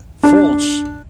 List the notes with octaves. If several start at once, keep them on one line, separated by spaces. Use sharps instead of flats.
D4